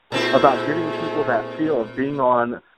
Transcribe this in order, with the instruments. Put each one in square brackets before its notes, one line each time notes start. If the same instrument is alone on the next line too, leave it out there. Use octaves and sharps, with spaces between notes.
[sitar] A#2 C4 E4 [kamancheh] A3 G#4